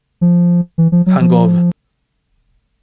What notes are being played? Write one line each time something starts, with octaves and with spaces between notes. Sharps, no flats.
F3
E3
F3
F#3
F3